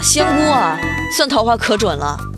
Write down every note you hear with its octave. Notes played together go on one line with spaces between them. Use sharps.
E3 C#4 F#4 E5 A5
B5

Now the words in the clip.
仙姑啊！算桃花可准了，